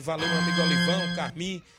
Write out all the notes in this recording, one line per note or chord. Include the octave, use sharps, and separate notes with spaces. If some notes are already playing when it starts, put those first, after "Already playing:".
F3 G6 G#6 C7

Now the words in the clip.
Valeu, meu amigo Olivão, Carmim,